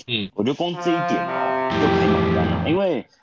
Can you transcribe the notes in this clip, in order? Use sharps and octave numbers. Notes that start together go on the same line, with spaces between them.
F3
C3
F2 A2 E3 G4